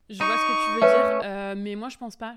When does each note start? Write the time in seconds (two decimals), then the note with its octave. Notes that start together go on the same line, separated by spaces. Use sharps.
0.21 D#4 C#6
0.82 A3 C#4 B4 C#5 E5